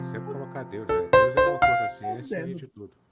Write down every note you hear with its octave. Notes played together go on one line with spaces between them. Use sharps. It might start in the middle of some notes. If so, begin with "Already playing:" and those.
Already playing: C3 F3
A4
C5
C5
F5